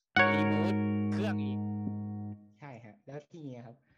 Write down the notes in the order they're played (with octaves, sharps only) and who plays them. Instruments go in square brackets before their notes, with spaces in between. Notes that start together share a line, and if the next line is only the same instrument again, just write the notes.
[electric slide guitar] G#2 F#4 A#4 [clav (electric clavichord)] C#5 F#5